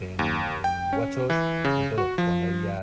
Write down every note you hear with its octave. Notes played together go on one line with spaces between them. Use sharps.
D#2
G5
C#4
E3
C#3
F#4
F3